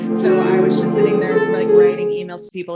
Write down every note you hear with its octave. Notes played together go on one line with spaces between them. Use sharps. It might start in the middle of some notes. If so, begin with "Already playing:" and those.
Already playing: D3 F3 A3 C4
F#4
G#4
A4
G#4